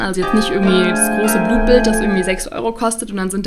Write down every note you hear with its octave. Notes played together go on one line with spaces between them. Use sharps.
F3 G4 D#5 G5 G#5
G#3 A3 D4 F4
A#4 E5 F5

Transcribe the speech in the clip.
Also jetzt nicht irgendwie das große Blutbild, das irgendwie 6 Euro kostet und dann sind